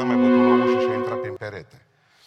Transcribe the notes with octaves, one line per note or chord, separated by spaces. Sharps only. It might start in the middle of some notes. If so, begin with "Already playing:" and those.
Already playing: B3 F#4 C5